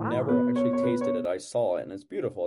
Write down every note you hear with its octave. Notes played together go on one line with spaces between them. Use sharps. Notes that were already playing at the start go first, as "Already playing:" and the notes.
Already playing: A2 E3
B2 B4
C#5
C#5
B2 B4
C#5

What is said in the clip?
never actually tasted it. I saw it, and it's beautiful.